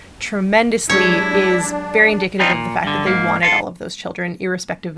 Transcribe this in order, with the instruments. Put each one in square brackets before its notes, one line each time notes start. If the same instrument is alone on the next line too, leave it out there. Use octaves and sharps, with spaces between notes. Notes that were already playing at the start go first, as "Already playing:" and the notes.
[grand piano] F#3 G#3 G4 [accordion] D4 [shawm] E4 [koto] C#5
[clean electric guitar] E3 G3 C4 D4 D#4 F4
A#2
G2 D3
G#2 A#3
F4 A4